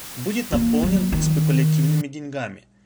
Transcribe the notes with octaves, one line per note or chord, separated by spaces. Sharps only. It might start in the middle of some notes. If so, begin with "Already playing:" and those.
A#3
F#3
D#3